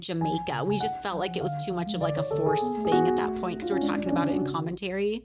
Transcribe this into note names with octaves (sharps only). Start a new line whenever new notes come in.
F3 G#5
C#3
C#3 G#5
F#5
F#3
F3
D3 F5
F3
G#3
F3
D3 D5
C#5
D3 A4
G#4
B3
A3
G#4
B3 F#4
B3
A3
F4
C#4
G#3 D4
D4
C#4
F3 D4
D3
F3 F#4
C#3
D3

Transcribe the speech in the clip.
Jamaica. We just felt like it was too much of like a forced thing at that point because we were talking about it in commentary.